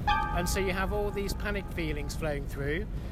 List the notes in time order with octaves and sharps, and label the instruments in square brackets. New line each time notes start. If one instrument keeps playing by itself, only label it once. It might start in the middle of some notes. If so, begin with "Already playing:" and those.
[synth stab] G#5 A5 D6 D#6 G6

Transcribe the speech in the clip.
And so you have all these panic feelings flowing through,